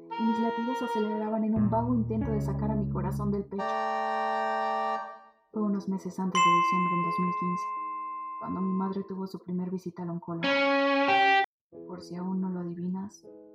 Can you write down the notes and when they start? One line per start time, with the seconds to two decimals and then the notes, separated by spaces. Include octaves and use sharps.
0.12 A#4
1.56 D#1 A#2
2.21 C#2 C#4
3.59 A3 D5 G5 A#5
6.35 C6 C7 E7
10.44 C#4
11.08 G4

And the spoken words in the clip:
y mis latidos aceleraban en un vago intento de sacar a mi corazón del pecho. Fue unos meses antes de diciembre en 2015, cuando mi madre tuvo su primer visita al oncólogo. Por si aún no lo adivinas,